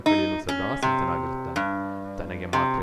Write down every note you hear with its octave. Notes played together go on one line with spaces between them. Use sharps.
D#4
C#4
C3
G2
C3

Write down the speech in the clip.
ಕಳೆಯಲು ಸದಾ ಸಿದ್ಧನಾಗಿರುತ್ತಾನೆ. ತನಗೆ ಮಾತ್ರ